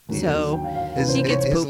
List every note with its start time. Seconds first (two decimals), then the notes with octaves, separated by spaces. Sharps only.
0.09 D#2 D3 F#3
0.53 G5
0.64 F5
0.75 F5
0.97 C#2 C3 E3 B4
1.08 C5
1.19 C5
1.30 C#5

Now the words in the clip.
He so, His He gets his, his pooped.